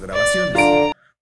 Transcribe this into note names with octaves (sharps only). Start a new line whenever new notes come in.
D5
D3 F4 A#5 D7